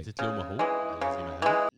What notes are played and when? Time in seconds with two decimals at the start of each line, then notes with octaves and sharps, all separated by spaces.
0.19 C#3
0.59 E3 G#3
1.01 C#3
1.42 E3 G#3